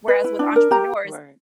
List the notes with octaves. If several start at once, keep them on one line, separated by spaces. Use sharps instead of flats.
B4
E4
D4
A#4
G4 A#5